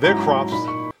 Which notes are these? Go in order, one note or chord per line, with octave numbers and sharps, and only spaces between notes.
G#2 F#3 C#4 E4 A#5
A#5
A#2 A#3 D#4 B5
C#6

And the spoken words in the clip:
their crops